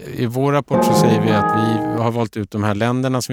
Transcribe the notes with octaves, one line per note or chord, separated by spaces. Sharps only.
F3 F#3 G#3 A#3 C5
D#3 E3 G#3 D5 F#5 G5
D#3 F3 G#4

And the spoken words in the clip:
I vår rapport så säger vi att vi har valt ut de här länderna som